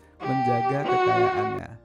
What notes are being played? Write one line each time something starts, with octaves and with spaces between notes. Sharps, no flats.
G4
F#4